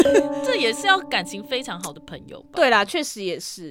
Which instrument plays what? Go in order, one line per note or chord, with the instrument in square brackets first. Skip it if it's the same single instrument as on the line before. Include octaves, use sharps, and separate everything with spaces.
[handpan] C#4 D4 [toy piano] C#5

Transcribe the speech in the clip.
这也是要感情非常好的朋友吧？对啦，确实也是。